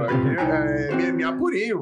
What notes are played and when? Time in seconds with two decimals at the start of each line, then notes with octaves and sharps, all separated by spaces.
0.08 C4 F4 G4 B4 B5
0.38 C2 D#4 E4 G5 G#5 A#5
0.89 C4 F#4 C5 C#5